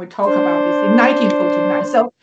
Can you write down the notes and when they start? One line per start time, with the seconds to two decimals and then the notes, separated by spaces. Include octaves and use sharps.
0.25 D4 C5